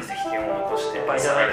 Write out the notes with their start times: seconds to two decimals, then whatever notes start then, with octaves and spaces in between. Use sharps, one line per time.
0.10 G5
0.25 E4
0.48 G3
0.70 A4
0.94 G#2
1.09 C2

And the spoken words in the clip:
移籍金を残していっぱいいた